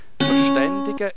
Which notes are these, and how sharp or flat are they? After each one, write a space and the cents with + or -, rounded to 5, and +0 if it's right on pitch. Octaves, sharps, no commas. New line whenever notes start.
C#4 +0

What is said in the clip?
verständiger